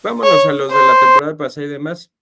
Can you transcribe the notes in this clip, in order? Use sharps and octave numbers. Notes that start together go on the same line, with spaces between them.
C#5
C5